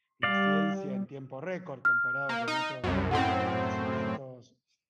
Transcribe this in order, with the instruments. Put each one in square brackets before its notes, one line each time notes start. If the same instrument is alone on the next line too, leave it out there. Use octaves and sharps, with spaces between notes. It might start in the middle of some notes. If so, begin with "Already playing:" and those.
[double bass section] G3 [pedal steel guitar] D5 F5
[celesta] F6
[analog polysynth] A#3
D#4
C2 F#2
[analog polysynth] F#2 A2 C4 [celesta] F#5